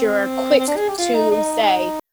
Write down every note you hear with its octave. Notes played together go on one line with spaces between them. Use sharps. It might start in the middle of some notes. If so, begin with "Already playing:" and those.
Already playing: C4
C4
D4
G#4
G4
F4
D#4
D#4
D#4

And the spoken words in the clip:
you're quick to say